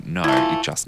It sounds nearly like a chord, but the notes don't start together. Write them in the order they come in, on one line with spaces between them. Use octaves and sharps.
E4 A3 E3 F4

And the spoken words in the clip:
no, it just